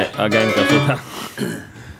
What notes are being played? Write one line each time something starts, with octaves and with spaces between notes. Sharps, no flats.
C#3
F#3 D5
C#5
F#3 C5
C#4 C#5
C#3 D4 D5